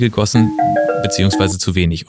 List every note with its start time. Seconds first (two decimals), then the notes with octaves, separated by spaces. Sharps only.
0.35 D#4
0.59 F5
0.76 D5
0.89 B4
1.33 D#4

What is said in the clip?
gegossen, beziehungsweise zu wenig?